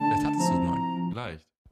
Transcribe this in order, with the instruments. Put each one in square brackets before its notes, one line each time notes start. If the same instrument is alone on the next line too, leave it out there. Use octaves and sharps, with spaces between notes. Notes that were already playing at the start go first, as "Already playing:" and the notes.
Already playing: [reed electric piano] D3 A3 D4 [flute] A5
[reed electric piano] F3 C4 E4 [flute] A#5
[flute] A#5
[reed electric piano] F3